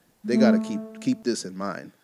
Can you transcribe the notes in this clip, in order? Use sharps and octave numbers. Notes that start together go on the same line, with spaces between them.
G#3
A3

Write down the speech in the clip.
they got to keep keep this in mind.